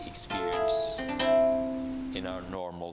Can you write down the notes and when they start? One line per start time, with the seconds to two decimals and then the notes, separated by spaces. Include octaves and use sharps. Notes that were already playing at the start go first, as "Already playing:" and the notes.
Already playing: F4
0.30 F4 A4
0.52 E4 G#4
0.98 C4
1.09 D4
1.19 C4 E4